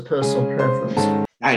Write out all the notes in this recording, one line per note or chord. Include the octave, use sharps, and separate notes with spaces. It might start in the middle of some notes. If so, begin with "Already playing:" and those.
C#3 G#3 C#4 G#4 G#5
C5 C6
G#2 D#3 G#3 C#4 A4 A5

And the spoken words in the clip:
personal preference. I